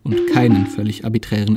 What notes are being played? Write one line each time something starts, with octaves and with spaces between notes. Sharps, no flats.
F4
D#4
C#4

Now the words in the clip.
und keinen völlig arbiträren